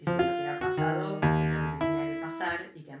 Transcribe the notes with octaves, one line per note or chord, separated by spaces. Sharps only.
F3
F4
F#4
D#3
D#2
E4